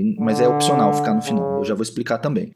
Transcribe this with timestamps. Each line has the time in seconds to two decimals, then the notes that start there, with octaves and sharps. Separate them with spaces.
0.20 D3
1.26 C#3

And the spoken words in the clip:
mas é opcional ficar no final. Eu já vou explicar também.